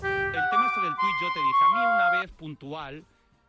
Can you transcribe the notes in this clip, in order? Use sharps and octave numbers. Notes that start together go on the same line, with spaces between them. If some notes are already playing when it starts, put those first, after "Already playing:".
G4
F#5
D6
C6
C#6
F5